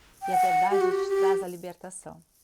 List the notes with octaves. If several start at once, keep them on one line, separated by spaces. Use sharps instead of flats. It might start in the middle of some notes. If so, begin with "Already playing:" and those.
G5
F#5
G4
F#4
G4
G4